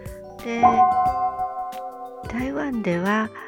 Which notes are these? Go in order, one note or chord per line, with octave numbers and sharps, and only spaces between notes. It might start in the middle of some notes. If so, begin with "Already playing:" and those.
F#5 C6